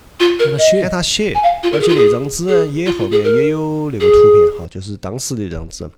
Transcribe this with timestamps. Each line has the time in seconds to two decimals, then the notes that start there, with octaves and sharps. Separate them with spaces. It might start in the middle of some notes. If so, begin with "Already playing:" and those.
0.20 F4
0.39 A#4
0.58 D#5
1.35 G#5
1.43 F5
1.63 F4
1.73 A#4
1.81 G#4
1.89 F4
1.96 G#4
2.48 G#4
2.86 F4
2.98 F4
3.12 G#4
3.24 A#4
4.00 G#4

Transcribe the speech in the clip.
喊他写，喊他写。而且那张纸呢，也后面也有那个图片哈，就是当时的那张纸。